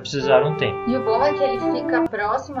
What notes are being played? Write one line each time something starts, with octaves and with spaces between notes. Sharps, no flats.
A4
G4
E4
D4
E4